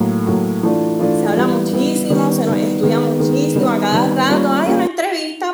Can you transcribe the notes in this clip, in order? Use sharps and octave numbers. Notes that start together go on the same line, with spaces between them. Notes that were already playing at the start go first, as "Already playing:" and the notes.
Already playing: A2 F#3 A#3
A2 F#3 A#3
E3 A3 D4 F4
E3 A3 D4 F4
E3 G3 B3 E4
E3 G3 B3 E4
D#3 G3 B3
D#3 G3 B3
D#3 G#3 B3
D#3 G#3 B3
D#3 G3 B3
D#3 G3 B3
G3 A#3 C#4 F4
G3 A#3 C#4 F4